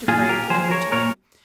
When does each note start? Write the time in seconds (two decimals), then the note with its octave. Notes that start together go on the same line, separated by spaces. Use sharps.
0.08 A#2 F4 G#4
0.29 G4 A#4
0.50 F3 G#4 C5
0.71 A#4 C#5
0.92 A#2 A#4 C#5